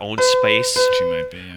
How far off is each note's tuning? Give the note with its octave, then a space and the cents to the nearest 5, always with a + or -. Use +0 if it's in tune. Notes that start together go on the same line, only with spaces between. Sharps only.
B4 +45
B4 +40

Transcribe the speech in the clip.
own space. She might be. yeah.